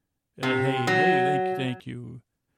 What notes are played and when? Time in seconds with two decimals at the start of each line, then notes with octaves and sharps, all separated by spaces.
0.43 C3
0.87 F#3